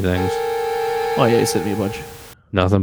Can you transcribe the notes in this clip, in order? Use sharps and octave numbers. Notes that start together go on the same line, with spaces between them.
A4 A#4 G5 G#5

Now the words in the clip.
things. Oh yeah, you sent me a bunch. Nothing